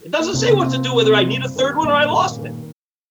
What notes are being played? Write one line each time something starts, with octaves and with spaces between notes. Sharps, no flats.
A#2
C3
C#3 F3 C4
C3
A#2
F3 C4
G2
D#3 A#3 C#4 G4
G2 A#2
D#3 A#3 C#4 G4
D#3